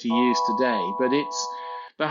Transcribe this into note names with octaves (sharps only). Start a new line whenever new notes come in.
B4 E5 F#5 G#5 B5 C#6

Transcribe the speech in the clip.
to use today. But it's but